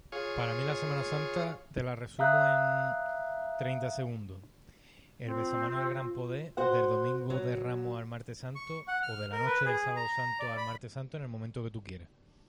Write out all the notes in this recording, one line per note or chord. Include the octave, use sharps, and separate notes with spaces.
F4 G#4 C#5
E5 F5 A#5 D#6 F#6 G6
C4 F4
F#4 C5 F#5
F#3
C#6
F#5
F6
A#4
B4
G#4
A#5
D5
B5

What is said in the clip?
Para mí la Semana Santa te la resumo en 30 segundos. El besamano del gran poder del domingo de Ramos al martes santo o de la noche del sábado santo al martes santo en el momento que tú quieras.